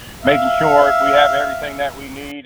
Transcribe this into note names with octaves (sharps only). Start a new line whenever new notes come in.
E5 F5